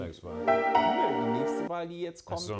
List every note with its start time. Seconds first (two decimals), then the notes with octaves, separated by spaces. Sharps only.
0.21 A#3 D4 G4 A#4
0.48 E5 G5
0.75 F#5 A#5